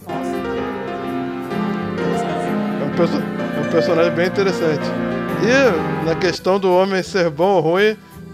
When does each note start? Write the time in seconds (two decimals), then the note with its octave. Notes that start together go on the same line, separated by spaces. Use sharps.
0.09 C3 G3 C4 F4
0.33 G4
0.45 A#4
0.56 C3 G3 C4 G#4
0.87 F4
1.04 C3 G3 C4
1.50 D3 F3 G#3 C4 G4
1.98 D3 F3 G#3 C4 A#4
2.13 F5
2.29 D#5
2.44 D3 F3 G#3 C4
2.92 D3 F3 G#3 C4
3.39 A#2 F3 C4 D5
3.63 D5
3.86 A#2 F3 C4 C5
4.34 A#2 F3 C4
4.49 A#4
4.65 C5
4.81 A#2 F3 C4 D#5
5.11 G4
5.28 F2 D#3 G3 C4
5.66 G4
5.75 F2 D#3 G3 C4 G#4